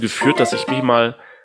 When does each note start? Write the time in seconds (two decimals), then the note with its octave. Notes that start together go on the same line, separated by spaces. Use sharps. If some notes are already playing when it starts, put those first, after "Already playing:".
0.21 F4 D5 A#5
0.35 F4 D5 E5 F5
0.52 A#4 C5 A5
0.68 C#4 D#5 A5